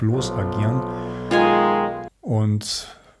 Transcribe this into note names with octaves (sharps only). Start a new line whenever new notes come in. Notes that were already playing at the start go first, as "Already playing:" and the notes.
B1 F3
D#3 G#3 F4 F5 G#5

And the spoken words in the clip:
los agieren. Und